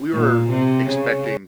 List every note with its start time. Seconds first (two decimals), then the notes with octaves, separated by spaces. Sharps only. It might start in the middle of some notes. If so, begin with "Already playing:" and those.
0.12 A#2
0.49 C3
0.86 C#3